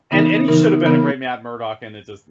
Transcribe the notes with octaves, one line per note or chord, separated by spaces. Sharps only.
C#3 E3 B3 D#4 A#4
C#3 E3 B3 D#4 A#4
C#3 E3 B3 D#4 A#4